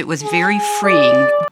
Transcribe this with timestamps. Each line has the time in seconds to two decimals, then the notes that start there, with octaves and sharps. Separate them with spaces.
0.23 G#4
0.85 D5